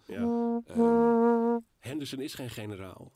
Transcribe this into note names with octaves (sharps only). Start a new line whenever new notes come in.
A#3
A#3